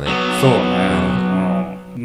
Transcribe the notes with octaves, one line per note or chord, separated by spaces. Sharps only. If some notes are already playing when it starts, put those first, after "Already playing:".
F#3 B3